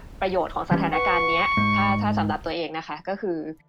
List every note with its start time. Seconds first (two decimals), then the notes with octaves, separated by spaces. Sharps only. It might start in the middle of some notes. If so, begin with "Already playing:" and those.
0.71 E3 G3 C#4
0.93 B4 F#5 C#6
1.57 G#2